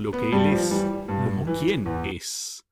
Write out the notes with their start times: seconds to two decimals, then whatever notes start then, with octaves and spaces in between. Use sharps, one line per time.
0.13 B3
0.32 G2 G3
0.52 F3
0.70 E3 G3
1.08 G2
1.47 E3
1.86 E2